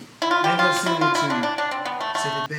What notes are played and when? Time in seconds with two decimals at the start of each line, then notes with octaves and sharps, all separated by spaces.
0.22 E4
0.31 F4
0.44 G4
0.59 F4
0.86 E4
1.01 F4
1.15 E4
1.30 D4
1.43 D4
1.58 D4
1.71 C4
1.85 B3
2.00 A3
2.15 A3